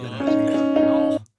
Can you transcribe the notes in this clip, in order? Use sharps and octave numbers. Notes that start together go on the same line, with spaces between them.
C#4
D#4
C#4
D#4
C#4